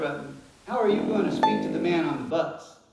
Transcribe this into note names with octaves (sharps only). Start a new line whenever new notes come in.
E1
G#1 A5